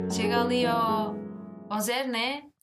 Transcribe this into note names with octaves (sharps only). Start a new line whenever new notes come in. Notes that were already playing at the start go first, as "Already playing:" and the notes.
Already playing: F#2 A4
F#2
G#4
B3
E3
G#3